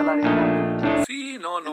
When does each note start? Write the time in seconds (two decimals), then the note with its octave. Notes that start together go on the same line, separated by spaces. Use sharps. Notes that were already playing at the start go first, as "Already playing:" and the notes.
Already playing: D4
0.23 A#1 A#2 A3 D#4
0.83 A2 A3 D4 D#4